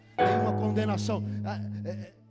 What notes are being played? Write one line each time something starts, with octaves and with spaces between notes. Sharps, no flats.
G#2 F#4 G#4 B4 F#5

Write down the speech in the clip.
nenhuma condenação. Ah, é,